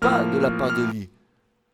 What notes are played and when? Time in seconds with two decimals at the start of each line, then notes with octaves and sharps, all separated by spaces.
0.02 A2 F3 A#3 F6
0.69 F6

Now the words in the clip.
pas de la part d'Élie.